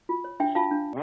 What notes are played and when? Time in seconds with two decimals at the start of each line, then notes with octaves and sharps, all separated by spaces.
0.09 F4
0.24 C#5
0.40 D4 E5 G5
0.55 F4 F5 A5
0.71 D4